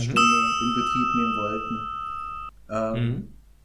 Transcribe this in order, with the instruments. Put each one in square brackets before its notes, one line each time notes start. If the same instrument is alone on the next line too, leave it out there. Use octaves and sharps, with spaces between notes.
[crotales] D#6 E6 E7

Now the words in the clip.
Stunde in Betrieb nehmen wollten. Ähm, mhm.